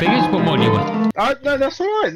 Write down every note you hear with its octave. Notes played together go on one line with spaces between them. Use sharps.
C#2 D#3 F3 G#5
B4
B2 G3 G#3
D3 F3 G#3 A4 B4
A#4 F5
A3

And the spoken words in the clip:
figures? What more do you want? Uh, no, that's all right.